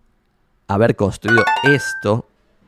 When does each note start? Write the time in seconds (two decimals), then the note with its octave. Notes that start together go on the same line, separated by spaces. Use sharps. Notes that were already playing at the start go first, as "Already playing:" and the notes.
1.28 F#6
1.38 C#6
1.47 A5
1.56 A#5
1.66 G6